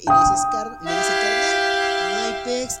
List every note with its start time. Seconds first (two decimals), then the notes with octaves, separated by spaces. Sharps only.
0.07 G5 D#6
0.87 E4 G4 F5